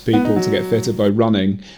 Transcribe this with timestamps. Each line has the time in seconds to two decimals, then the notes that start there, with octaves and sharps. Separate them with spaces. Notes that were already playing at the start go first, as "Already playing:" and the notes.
0.13 B3
0.25 D#4
0.36 F#3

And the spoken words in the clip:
people to get fitter by running.